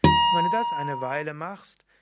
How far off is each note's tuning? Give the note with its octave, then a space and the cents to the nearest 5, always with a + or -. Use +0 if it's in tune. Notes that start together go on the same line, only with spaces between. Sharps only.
A#5 +30